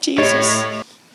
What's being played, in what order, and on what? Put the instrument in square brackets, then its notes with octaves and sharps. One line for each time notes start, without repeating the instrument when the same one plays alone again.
[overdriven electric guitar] A2 [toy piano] G4 D#5 C#6 [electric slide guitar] C#5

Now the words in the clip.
Jesus.